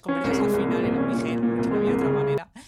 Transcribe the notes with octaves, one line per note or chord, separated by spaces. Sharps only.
C#4
C2
G#3
C2
A#2
C2
C#4
A#2
A#2
A#2
C2
G#3
C2
C#3